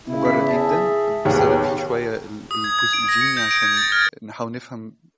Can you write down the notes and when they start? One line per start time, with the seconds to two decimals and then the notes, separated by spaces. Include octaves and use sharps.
0.06 C#3 E4
0.25 E2 B6
0.48 G#4 E5 A5
1.25 D#2 B3 G4 G#4 C#5
2.51 D#6
2.64 G#6
2.79 G#6
2.93 D7
3.09 A#6
3.21 C#7
3.37 G6
3.51 D7
3.63 G#6
3.77 A6
3.92 F6